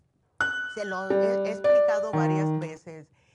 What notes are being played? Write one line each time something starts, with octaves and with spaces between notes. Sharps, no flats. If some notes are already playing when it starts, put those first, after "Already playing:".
F#6
G3
D5
D#3